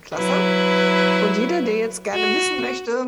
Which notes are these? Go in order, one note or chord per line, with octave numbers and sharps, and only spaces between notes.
F#3 E4 B4
F#4